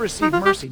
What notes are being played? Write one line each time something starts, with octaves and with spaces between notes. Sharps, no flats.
D#4
F4
G4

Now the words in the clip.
received mercy.